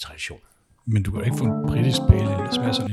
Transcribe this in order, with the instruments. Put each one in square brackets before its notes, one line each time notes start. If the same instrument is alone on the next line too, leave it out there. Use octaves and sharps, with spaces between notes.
[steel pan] G#3
D3
A3
D3
F3
C4
F#3
C#4
G#4
B3
C4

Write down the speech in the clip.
tradition. Men du kan ikke få en britisk pale ale, der smager sådan